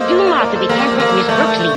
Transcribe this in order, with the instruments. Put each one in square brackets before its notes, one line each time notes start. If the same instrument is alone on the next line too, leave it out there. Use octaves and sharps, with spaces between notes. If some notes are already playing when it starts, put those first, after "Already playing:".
Already playing: [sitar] A#3 [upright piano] A4 C5 D#5
[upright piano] D5 F5
D5 F5
A#4 D5
A4 C5
[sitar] A#3 [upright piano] G4 A#4
[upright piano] A4 C5
[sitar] A#3
[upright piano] D5 F5
[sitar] A3 [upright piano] D5 F5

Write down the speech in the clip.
do, Martha? We can't let Miss Brooks leave